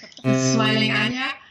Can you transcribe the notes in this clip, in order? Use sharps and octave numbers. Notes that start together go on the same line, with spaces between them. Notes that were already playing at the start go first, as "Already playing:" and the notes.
C3